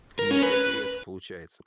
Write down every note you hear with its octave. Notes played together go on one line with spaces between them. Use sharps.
A#4
C#4
B4